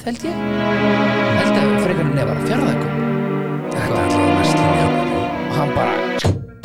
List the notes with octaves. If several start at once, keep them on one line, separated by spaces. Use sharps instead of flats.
B2 G#3 C#4 E4
D3 G3 A#3
D#3 F#3 B3 D4 F4
F#3 B3 E4